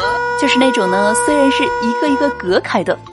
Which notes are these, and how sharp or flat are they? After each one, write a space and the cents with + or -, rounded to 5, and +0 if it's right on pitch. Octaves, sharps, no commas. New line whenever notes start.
B4 -35